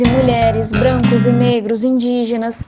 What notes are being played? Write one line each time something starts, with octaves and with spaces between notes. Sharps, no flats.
D1 B1
G#1
F1 F2
C3 G3 G#3 A#3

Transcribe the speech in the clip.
e mulheres, brancos e negros, indígenas.